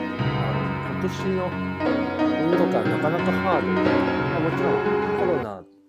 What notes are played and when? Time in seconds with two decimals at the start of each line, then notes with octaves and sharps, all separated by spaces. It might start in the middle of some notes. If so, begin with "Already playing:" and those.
Already playing: F#2 B3 D#4
0.19 C#2
0.53 F#2
0.85 F#2
1.19 F#2
1.52 F#2
1.80 D#4
1.85 B3 C#4
2.19 B3 D#4
2.53 F#3 C#4
2.85 D#3
3.19 F#2
3.52 F#3
3.76 D#4
3.85 D#2 C#4
4.07 C#4
4.18 C#3
4.52 F#2 F#4
4.63 G#4
4.69 F#4
4.85 G#3 G#4
5.02 G#4
5.18 B3 F#4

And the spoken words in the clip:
あの今年の運動会はなかなかハードで、まあ、もちろんコロナ